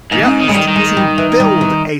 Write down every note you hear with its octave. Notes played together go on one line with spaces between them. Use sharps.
G#2 A#3
D#3
C#3 G#3
D#3 G3
D#3
G#3
G3
E3
G3
E3